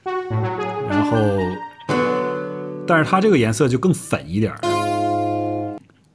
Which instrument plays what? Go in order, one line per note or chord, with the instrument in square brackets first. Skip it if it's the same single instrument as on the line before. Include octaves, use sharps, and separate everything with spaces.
[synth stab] F#4
A2
F#3
G#4
D4
G6
A#5
[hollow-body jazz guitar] D3 F#3 B3
[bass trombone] G#2 [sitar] F4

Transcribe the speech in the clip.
然后，但是它这个颜色就更粉一点儿。